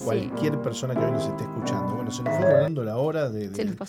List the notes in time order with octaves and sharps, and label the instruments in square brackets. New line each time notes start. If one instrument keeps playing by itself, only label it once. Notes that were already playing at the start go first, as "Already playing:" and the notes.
Already playing: [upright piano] C#2 B2 G#3 C4 F4
A#2 G3 A#3
[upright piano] D#3 G#3 C4 E4 G4 [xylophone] E5
[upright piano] C#2 B2 G3 B3 D4
[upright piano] G#2 D#3 G#3 [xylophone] E5
[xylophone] C#5
D5